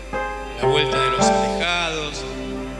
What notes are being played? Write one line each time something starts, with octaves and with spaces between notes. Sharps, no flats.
G#4 C5
C3
E4 E5
G3 A3 G4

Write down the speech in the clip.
la vuelta de los alejados,